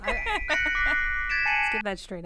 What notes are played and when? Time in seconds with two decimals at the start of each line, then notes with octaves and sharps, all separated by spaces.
0.04 B6 C7 D#7
0.17 D7
0.48 F#6 G6 A#6 C#7 D7 F#7
0.75 D6 F#6 B6 C7
1.30 G#6 A6 B6 D7 E7
1.46 G#5 A5 C7 C#7 D#7 F#7